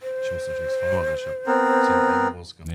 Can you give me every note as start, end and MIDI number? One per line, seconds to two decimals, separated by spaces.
0.01 2.14 72
1.47 2.28 59
1.47 2.28 60
1.47 2.28 70